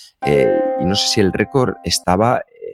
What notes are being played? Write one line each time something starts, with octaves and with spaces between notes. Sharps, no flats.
C4 D#5 F5 G5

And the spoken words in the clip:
Eh, y no sé si el récord estaba